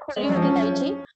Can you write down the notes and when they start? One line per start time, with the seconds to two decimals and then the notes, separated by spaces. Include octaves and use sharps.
0.16 G#3
0.23 C#4
0.29 F#3
0.36 F3
0.42 C#4